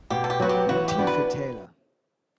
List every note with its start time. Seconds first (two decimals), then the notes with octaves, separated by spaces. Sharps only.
0.10 B2 G4
0.24 A4
0.30 G4
0.40 F#3 B3 F#4
0.49 G4
0.69 E3 F#4
0.88 G4
0.98 B3 D4 F#4
1.07 B4